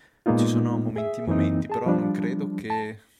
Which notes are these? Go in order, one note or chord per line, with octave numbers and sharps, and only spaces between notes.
A#2 G#3 A#3 B3 D#4 F4
G#4 E5
F#2 E3 A#3 C4 D#4
G#4 A5
F3 G3 D4
A5